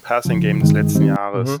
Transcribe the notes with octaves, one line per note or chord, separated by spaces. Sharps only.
C#2 C#3 F3
G2 D#3 G#3 D#4
D#3 G3 C4 D#4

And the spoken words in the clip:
Passing-Game des letzten Jahres.